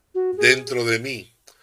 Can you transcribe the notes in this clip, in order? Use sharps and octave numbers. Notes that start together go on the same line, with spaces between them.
F#4
G#4